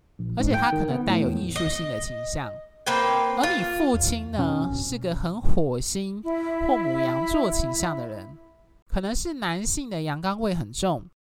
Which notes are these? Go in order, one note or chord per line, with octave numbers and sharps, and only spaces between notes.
A#1
G#2
G5
D#3
B3
A2
E2
D#5
A#3 C4 B4 G5
F4
E2
B2 C#4
E4 E5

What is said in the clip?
而且他可能带有艺术性的倾向。而你父亲呢，是个很火星或母羊座倾向的人，可能是男性的阳刚味很重，